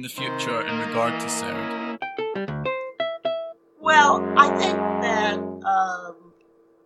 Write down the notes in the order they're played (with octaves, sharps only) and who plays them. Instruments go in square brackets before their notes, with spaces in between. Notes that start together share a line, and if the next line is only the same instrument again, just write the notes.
[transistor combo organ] C3 C4 [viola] D#3
[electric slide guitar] A#3 [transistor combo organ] A#4 D#5
[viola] E3
C#4 E4
[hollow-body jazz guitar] G5
A4
G3
D2
C5
E5
E5
[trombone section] F#2 G#3